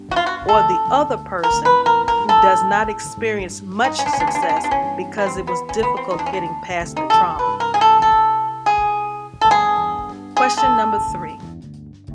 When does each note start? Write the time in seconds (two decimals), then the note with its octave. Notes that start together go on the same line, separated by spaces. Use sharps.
0.11 F#4
0.16 F4
0.26 F#4
0.48 A4
1.43 A#4
1.65 B4
1.86 A#4
2.08 A#4
2.29 A4
3.84 D#4
3.99 C#4
4.06 D4
4.13 C#4
4.20 D4
4.27 C#4
4.35 D4
4.42 C#4
4.49 D4
4.56 C#4
4.64 D4
4.71 C#4
5.18 B3
5.26 C4
5.47 B3
5.69 C#4
5.83 B3
5.97 C4
6.11 D#4
6.19 D4
6.26 C#4
6.33 D4
6.97 D#4
7.10 A4
7.39 B4
7.60 A#4
7.74 G#4
7.81 A4
8.02 A4
8.66 G#4
9.41 A4
9.51 G#4
10.37 G#4
10.57 A4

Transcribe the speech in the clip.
or the other person who does not experience much success because it was difficult getting past the trauma. Question number three